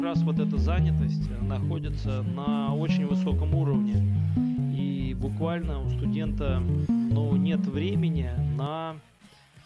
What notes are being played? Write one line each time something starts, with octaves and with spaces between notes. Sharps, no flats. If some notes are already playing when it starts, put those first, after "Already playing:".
Already playing: C#4
E3
G#3
D#2
D#3
G#3
G1
G2
D3
G#1
G#2
F3
A3
D3
F#3
F#3
E2
C#3
G#3
G2
D#3
B3
C#3
F#3
G#1
G#2
F3
C2
B2
G#3
G1
F2
D3
A#3
A2
F#3
G#3
G2
E3
D#2
D3